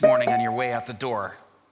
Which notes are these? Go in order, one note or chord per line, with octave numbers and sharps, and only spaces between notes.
D#5
F#5